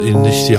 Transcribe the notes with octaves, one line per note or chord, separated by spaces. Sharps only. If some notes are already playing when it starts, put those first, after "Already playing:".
Already playing: G#3
C#3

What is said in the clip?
ihnen nicht die